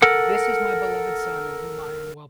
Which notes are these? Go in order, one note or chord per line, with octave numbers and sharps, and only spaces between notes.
A4 A#4 F#5